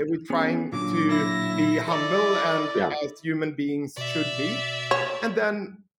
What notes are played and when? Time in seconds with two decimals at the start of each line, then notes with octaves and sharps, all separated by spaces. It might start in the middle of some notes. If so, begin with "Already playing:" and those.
0.30 B3 C#4 G#4
0.72 A#2 D3 F#3 D6
1.08 E4 A#6
1.88 E4 A4 D5 D#5
3.97 B2 D5 E5
4.91 C#5